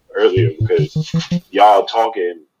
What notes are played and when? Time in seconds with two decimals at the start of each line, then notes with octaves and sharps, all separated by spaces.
0.37 A2
0.42 A#2
0.60 A2
0.79 D3
0.96 D#3
1.14 E3
1.31 F3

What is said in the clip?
earlier because y'all talking,